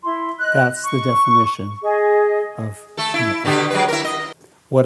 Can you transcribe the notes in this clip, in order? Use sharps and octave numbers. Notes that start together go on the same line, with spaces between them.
E4 C6
D#5 F#6
C#6
G#4 D#5
A3 A4
E4
B2 D3 G4
F#3 G#3 B4
E4 A#4
D#5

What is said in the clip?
That's the definition of commitment. What